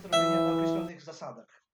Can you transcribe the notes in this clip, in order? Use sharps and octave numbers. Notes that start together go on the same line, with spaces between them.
E3 E5